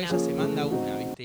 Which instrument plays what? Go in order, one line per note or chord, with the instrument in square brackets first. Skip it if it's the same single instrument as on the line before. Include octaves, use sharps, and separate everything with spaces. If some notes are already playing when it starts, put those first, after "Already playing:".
[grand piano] F3 A#3 C#4 F4 G#4
C#3 E3 A3
C4 D#4 F#4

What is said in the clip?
ella se manda una, ¿viste?